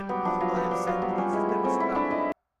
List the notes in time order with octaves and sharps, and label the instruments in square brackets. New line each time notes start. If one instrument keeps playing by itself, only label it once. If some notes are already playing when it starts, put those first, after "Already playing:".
Already playing: [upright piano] G3 [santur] G4 D5
[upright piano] F#3 [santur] B3
[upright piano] F3 [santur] D4
[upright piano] F#3 [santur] F4
[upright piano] F3 [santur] B3
[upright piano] F3 [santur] D4
[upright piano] F#3 [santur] F4
[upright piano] G3 [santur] B3
[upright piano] G3 [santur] C#4
[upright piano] G#3 [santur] E4
[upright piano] A3 [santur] E4
[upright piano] C4 [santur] C#4
[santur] E4
[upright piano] D4 [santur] E4
[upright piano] D#4 [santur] E4